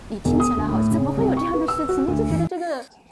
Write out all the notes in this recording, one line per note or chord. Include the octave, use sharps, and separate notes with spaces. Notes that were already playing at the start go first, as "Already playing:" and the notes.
E1
D#6
D2
A2
C#3
C2
C#6
B4
E6
F#4
D2
E3